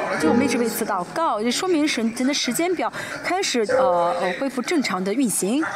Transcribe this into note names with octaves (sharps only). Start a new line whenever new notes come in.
G#3 B3 A#4
C5 C#5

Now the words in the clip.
就我们一直为此祷告，也说明神神的时间表开始呃呃恢复正常的运行。